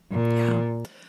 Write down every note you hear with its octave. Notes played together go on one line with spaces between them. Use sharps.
A#2